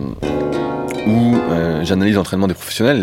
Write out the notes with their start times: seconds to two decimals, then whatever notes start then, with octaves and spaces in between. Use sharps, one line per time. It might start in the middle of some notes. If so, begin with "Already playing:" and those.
0.23 D2 B2 C#4 B4 C5
0.52 C#4 D#4 F4
0.94 D#5 G5
1.33 B3 F4 G#4 A5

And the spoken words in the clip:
où euh, j'analyse l'entraînement des professionnels.